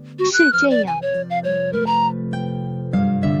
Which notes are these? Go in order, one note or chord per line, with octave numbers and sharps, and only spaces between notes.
F#4
F#6
F6
D5
G#5
C#5
F5
C#5
A#4
A#5